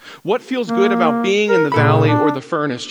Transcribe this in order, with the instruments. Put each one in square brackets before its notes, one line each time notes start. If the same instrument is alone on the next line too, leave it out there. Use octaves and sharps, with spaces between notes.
[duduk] A#3
A#4
[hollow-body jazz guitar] A#2 A4 B5 [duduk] C#3
[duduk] D4